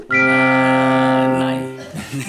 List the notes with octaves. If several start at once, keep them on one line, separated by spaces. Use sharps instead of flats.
C3 F6 B6 D7